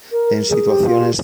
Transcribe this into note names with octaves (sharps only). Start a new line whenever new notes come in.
A#4
G#4
G4
F4